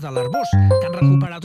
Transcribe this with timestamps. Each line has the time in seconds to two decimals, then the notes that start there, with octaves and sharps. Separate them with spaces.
0.16 B4
0.34 F5
0.53 G2
0.71 C5
1.02 C#3